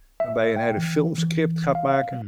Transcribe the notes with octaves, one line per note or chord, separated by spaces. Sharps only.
E5
G5
E3
E3
F5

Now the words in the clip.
waarbij je een hele filmscript gaat maken.